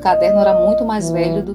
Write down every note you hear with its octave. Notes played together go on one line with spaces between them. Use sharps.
D#5
E3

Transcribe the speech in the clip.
caderno era muito mais velho do